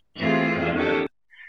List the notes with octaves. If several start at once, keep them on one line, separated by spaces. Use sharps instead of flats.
E3 A3 C4 F4 G4 G#4
D#3 C#4 G4 A4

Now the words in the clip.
Ya. Uh,